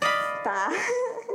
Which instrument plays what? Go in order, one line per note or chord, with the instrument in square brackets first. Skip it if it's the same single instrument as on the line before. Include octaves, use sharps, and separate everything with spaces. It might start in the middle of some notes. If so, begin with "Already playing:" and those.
[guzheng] D5 D#5 F5 B5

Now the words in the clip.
Tá?